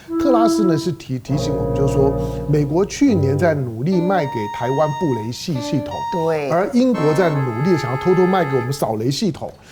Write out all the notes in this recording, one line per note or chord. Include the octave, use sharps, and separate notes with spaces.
E4
A#1 C#3
G2
D4
A#5
D4
A#5
C4 D#4 A4 C6 C#6 E6
G#4 A4